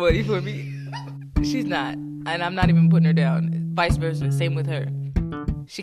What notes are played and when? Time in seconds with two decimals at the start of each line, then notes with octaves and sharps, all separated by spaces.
0.10 C#3
1.36 D3
2.62 E3
3.89 D3
4.21 C#3
5.16 E3
5.32 D3
5.48 D3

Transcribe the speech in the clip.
money for me. She's not. And I'm not even putting her down. Vice versa. Same with her. She